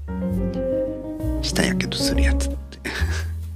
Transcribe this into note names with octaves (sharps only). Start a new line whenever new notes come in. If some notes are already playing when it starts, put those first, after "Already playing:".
F#2
F3
C4
C4
D#4
D#4
D#4
D#4
C#3
F#3
C3
A#3
C#4
C#4
C#4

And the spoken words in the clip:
舌やけどするやつって。